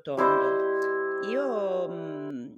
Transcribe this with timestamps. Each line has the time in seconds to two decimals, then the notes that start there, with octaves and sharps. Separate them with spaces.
0.17 G3 E4 C5 D#5